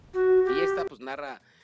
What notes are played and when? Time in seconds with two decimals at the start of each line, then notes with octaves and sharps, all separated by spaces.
0.14 F#4
0.45 G4